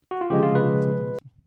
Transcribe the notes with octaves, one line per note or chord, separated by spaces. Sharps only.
F#4
F4
C#3 F3 G#3 G4
F4
B4